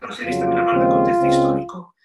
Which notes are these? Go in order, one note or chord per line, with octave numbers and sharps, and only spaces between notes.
F2 C#3 F#3 F4
D#2 C#3 F3 G#3 C4
C#2 C#3 G#3 C4